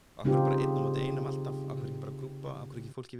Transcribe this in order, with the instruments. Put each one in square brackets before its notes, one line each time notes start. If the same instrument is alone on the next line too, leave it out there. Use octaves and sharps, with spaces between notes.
[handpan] C#3 C4 D#4 F4 G4